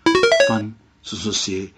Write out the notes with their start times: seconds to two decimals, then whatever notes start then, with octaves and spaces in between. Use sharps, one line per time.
0.06 E4
0.15 F#4
0.23 A#4
0.32 E5
0.40 C#5